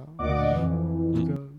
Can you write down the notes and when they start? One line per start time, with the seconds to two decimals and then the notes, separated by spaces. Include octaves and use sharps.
0.19 D2 A#2 D5 D#5 F#5 D6
0.51 F2 E3